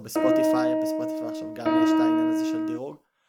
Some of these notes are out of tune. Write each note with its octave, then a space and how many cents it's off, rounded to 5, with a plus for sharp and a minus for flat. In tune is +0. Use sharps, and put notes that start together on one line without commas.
D#4 +15
D#4 +30